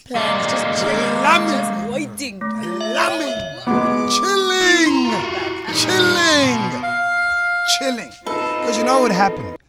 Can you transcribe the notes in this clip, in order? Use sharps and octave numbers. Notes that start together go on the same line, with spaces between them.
G#3 A#3 D5
A3
F4
E5
C#5
C#5
E5
G#3 B3 D6
E4
A#5 C6
F4 F#4
G3 D#4
F#2 C6
B2
F5
C4 D#4 F4 A4 B4